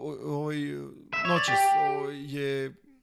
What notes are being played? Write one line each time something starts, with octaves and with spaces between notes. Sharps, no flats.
E5
C#5
D5
G4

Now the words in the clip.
ovaj, noćas ovaj, je